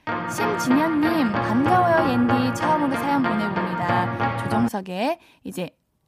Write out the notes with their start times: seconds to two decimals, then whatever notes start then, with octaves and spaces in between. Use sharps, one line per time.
0.07 F3 A#3 D#4
0.38 F3 A#3 D#4
0.70 F3 A#3 D#4
1.03 F3 A#3 D#4
1.34 A#2 F3 C#4
1.66 A#2 F3 C#4
1.98 A#2 F3 C#4
2.29 A#2 F3 C#4
2.61 F3 A#3 D#4
2.92 F3 A#3 D#4
3.24 F3 A#3 D#4
3.56 F3 A#3 D#4
3.89 A#2 A#3 C#4
4.20 A#2 A#3 C#4
4.52 A#2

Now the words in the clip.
심진현님, 반가워요, 옌디. 처음으로 사연 보내봅니다. 조정석의 이제